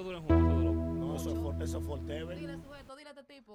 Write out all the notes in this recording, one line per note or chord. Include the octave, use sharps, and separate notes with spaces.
E2 E4